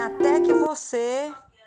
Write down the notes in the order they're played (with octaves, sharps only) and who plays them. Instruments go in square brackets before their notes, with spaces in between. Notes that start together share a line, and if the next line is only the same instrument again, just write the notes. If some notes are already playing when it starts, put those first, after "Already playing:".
Already playing: [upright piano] G4
[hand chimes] F4 [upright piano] G4
[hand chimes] E4 [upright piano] A#4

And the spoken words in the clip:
Até que você